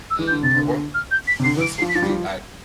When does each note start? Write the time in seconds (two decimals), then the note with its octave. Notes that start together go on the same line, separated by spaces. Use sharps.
0.10 E6
0.19 E3
0.28 G6
0.30 D3
0.43 C3 A6
0.54 D3
0.94 F6
1.11 G6
1.27 B6
1.40 C3
1.44 D3 C7
1.57 E3
1.61 D7
1.78 C7
1.82 F3
1.89 B6
1.95 F3 A6
2.02 G3
2.09 F3